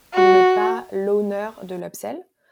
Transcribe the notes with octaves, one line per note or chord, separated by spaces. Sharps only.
F#4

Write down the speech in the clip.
il n'est pas l'honneur de l'upsell.